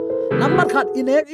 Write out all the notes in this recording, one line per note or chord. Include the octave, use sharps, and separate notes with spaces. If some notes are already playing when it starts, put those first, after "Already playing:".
Already playing: E4 A4 B4
A#4 C5
A#4
C#3 E3 G3 B3 A4 B4
F#4 G#4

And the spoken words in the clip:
Number khat inek